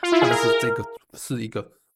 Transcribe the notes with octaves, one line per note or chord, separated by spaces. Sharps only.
F4
E4
G#4
A#4